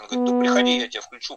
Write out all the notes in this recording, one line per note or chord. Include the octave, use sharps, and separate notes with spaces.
B3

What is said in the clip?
говорит, ну, приходи, я тебе включу